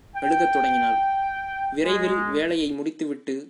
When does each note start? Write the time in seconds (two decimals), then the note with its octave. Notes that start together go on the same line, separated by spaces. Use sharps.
0.16 G5
1.85 G#3